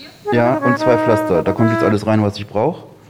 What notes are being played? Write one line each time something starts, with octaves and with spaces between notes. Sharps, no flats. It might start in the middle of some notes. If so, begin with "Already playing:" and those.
G#4
D#4
E4
D#4
C#4
D#4
D#4
D#4
E4